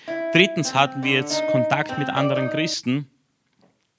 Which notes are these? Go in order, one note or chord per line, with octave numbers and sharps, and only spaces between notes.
E4
C4
D3
D#4
C4
D5
D#4